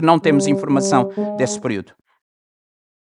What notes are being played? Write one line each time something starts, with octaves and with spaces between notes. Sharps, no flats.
G3
G3
G#3